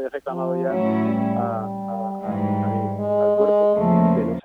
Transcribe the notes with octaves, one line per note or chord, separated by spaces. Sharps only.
F3
A2 E3 F#3 A3 C#4 E4
G3
G3
G#2 E3 G3 G#3
G#3
G#3
E2 C#3 F3 A3 A#3